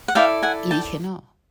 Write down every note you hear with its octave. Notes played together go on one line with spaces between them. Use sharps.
F#5
E4 A4 D5 F5 G5
F#5 G#5
G5 A5